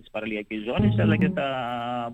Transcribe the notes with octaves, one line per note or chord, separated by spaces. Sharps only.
A2 G#3
G#3
F#3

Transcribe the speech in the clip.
της παραλιακής ζώνης αλλά και θα